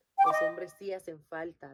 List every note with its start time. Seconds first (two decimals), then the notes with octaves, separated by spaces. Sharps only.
0.18 G5
0.25 D6
0.32 D#5